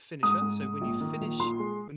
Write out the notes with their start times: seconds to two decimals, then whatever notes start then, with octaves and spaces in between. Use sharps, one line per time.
0.23 G#2 D#6
0.42 G#2
0.62 G#2
0.81 A#1
1.01 D#3
1.21 A#1
1.40 A#2 C6
1.60 G#3